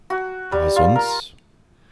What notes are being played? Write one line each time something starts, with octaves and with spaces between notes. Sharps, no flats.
F#4
G3
F4
A#4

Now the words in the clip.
aber sonst,